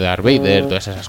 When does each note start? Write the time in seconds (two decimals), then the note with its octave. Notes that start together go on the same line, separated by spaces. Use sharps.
0.24 C#3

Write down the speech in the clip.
Darth Vader, todas esas